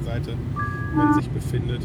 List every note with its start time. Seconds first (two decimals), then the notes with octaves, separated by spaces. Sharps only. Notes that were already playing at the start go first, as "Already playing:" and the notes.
0.56 D6 G#6
0.94 D4 D#4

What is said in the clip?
Seite man sich befindet.